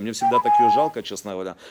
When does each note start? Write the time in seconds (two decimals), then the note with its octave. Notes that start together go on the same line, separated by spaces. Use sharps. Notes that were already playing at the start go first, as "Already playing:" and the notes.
0.22 G5
0.33 B5
0.44 G#5